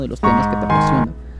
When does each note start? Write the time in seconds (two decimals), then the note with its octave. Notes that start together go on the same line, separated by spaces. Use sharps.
0.23 G#2 A#5 C#6
0.70 D#3 G#5 C6